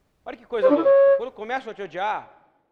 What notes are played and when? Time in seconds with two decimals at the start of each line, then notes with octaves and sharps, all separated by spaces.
0.62 C5
0.69 D4
0.76 E4
0.84 C#5